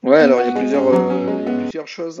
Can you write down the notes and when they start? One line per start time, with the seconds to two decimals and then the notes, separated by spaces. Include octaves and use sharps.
0.20 B3
0.38 F#4
0.55 G#3
0.74 C#4
0.92 F#3
1.10 C#4
1.28 G#3
1.47 B3